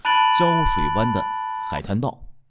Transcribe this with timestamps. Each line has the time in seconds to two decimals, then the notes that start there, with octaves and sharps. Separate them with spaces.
0.05 A5 B5 F#6 A6 D7 F#7